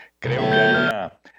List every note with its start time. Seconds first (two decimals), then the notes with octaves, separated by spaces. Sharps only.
0.25 C2 A2 G#4 B4
0.38 D3 F#3 B3 G#4 E5
0.52 A3 G6 G7
0.74 F#4 C#5 F5 F6